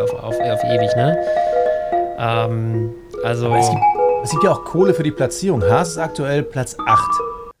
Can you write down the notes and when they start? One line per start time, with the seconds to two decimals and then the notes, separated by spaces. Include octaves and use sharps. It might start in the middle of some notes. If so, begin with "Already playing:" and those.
Already playing: B4
0.10 A#5
0.31 F4 D#5
0.40 F5
0.50 D#5
0.60 F5
0.69 B4 D#5
0.79 F5
0.88 D#5
0.98 F5
1.08 F4 D#5
1.18 F5
1.27 D#5
1.36 F5
1.47 D#5
1.52 B4 F5
1.66 D#5
1.92 F4 F5
2.33 B4
2.74 F4
3.14 G#4 B4
3.51 G#5
3.55 F4 F#5
3.76 A#5
3.82 G#5
3.95 G#4 B4
4.09 A#5
4.30 B5
4.36 F4 D6
4.77 G#4 B4
5.17 F4
5.57 G#4 B4
5.98 D#4
6.38 A#4
6.79 D#4 D#6
6.90 D6
7.00 B5
7.10 D6
7.19 A#4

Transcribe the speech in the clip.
auf, auf, auf ewig, ne? Ähm, also. Aber es, gibt, aber es gibt ja auch Kohle für die Platzierung. Haas ist aktuell Platz 8.